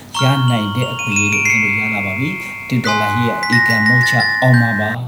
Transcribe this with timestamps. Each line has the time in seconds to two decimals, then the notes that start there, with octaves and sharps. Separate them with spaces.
0.14 A#5 C#6 F6 G7
0.48 F#7
0.82 F7
0.99 D#7
1.12 E7
1.16 D#7
1.33 D7
1.45 C7
1.50 C#7
2.84 G#5 C6 D#6 F#6 B6
3.43 B6
3.53 A#6
3.70 B6
3.86 A#6
4.03 A6
4.20 A6
4.54 G6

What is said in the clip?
ရနိုင်တဲ့အခွင့်အရေးတွေဦးဇင်းတို့ရလာပါပြီဒီဒေါ်လာရဲ့အေကံမုတ်ချအောင်ပါပါ